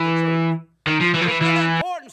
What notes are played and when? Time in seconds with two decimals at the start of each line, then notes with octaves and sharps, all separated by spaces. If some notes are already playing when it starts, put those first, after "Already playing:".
Already playing: E3
0.87 D#3
1.01 F3
1.15 E3
1.22 F3
1.28 E3
1.42 E3